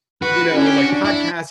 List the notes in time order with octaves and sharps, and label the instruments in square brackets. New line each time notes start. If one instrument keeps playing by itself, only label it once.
[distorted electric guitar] F#4 [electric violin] B4
[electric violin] C#4 [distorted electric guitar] E4
[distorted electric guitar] G4
F#4
[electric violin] D4
[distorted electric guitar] E4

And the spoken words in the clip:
you know like podcasts